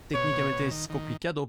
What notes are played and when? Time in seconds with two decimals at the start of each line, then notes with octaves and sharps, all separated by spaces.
0.14 B2 C#5
0.33 B2
0.52 B2
0.62 C#3
0.71 D#3
0.90 D#3